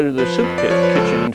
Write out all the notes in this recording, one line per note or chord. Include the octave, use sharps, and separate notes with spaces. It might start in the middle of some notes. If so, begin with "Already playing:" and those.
F3 B4
F2
D5
F3 C#5
B4
C#2 A4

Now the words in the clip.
to the soup kitchen and